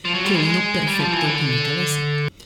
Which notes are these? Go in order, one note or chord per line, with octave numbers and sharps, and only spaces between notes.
F3
F#3
G3
G#3
G3
F3
E3
D3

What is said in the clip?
que uno perfecto en mi cabeza.